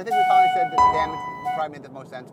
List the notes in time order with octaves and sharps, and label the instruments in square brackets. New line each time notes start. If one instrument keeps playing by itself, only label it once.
[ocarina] F#5
[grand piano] B5
[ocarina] F#5